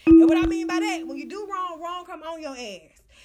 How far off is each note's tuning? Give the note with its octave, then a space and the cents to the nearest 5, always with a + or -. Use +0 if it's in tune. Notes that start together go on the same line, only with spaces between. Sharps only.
E4 -10
E4 -10